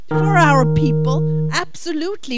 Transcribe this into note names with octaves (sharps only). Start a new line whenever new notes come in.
D#3 A#4